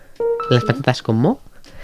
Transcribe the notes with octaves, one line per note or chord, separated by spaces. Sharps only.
A#4
E6